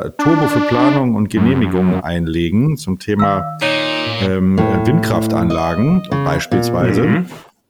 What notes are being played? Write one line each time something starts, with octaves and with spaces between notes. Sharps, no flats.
D4
F#2
D#3 F5 E6
A#2 D#4 C#5
A2
A2
D#5
C#3
A#2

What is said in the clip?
Turbo für Planung und Genehmigungen einlegen zum Thema ähm, äh, Windkraftanlagen beispielsweise. Mhm.